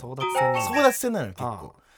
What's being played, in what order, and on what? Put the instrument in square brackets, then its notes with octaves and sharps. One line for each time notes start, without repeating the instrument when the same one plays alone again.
[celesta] F#4 A#5 D#6 D7 G7
C5 G5 G#5 A#5 E6 A#6
G5 A5 C#6 C#7 E7 F7
G#6 A#6 D7 E7 F7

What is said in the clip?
争奪戦なの争奪戦なのよ結あ構